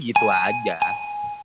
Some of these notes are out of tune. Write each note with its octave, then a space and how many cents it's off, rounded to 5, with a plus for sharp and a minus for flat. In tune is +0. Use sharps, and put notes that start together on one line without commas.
G#5 +5
G#5 +0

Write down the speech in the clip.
gitu aja.